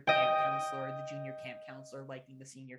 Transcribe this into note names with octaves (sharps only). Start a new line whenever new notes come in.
D#5 G5